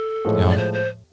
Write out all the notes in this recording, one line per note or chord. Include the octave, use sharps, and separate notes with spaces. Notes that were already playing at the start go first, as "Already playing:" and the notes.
Already playing: A4
A2 F3 G#3
D5
C5
C5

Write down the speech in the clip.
Ja.